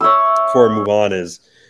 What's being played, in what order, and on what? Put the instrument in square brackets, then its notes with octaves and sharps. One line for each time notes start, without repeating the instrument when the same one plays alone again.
[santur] C#5 E5 E6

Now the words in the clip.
before we move on is